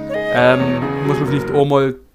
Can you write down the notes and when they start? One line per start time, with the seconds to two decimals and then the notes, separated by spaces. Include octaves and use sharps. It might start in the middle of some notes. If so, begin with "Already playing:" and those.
Already playing: C#3 G#3 D#4
0.09 C#5
0.14 G#4 D#5
0.37 E1 C#5
0.60 E2
0.82 C#3 G#4
1.05 F#3
1.27 F#1 A#4